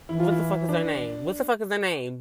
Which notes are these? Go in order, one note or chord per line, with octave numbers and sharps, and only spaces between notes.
E3 E4
F4
E4
D4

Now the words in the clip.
what the fuck is her name? What the fuck is her name?